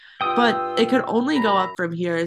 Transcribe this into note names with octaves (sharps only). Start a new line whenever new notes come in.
G2 F4 G5 D#6 E6
F#2 A#5 B5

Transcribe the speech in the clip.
But it could only go up from here.